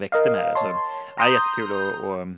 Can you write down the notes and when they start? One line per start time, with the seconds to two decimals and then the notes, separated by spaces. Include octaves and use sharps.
0.12 A#4 D#5 F5
0.55 C#5 A5 C6
1.18 A#5 C6 D#6 G6